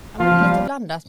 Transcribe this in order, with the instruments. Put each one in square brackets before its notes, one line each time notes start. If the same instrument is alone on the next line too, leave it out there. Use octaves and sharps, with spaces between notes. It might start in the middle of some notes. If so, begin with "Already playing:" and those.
[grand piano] F3 [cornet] F4
[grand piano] F3
G3